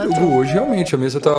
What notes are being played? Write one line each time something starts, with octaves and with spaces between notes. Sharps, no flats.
F#5
F#5
D#5
C#5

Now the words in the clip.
bonita, Gu. Hoje, realmente, a mesa tá.